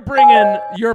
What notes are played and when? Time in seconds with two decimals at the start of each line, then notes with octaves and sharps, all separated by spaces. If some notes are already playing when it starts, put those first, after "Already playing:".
0.18 G#5
0.23 E6
0.29 C5
0.35 D#5
0.41 C#5